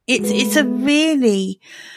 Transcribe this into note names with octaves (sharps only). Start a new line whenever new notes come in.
F#4
G#3
B4
A3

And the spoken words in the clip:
It's, it's a really,